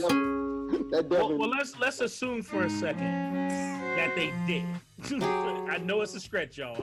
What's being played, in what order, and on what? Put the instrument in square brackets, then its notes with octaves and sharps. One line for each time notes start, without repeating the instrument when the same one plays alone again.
[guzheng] C#4 G#4
[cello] G#2 D#4
F3 C#4
F#3 C#4
F#4 C5
F3
[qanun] F#3 G4 G#4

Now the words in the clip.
let's- Definitely, that Well, well, let's let's assume for a second that they did. I know it's a stretch, y'all.